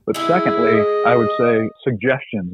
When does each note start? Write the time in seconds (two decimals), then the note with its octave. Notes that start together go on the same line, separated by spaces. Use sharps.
0.14 G#3 E4 G#4
0.74 D#5